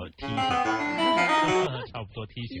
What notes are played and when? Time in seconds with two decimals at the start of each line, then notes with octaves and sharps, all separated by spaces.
0.22 C#3
0.37 C4
0.50 B3
0.65 A2
0.79 D4
0.98 E4
1.17 F3
1.29 D#4
1.47 F#3